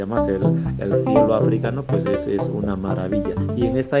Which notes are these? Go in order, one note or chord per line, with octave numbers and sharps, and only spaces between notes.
C2 D4
C3 E3
C2
C3 E3
C4
C2 D4
C3 E3
C2
C3 E3
C4
D2 D4
C3 E3
D2
C3 E3
G1 D4
A3
G2 D3 G3
A3
G1 C4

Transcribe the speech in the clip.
además el, el cielo africano pues es, es una maravilla. Y en esta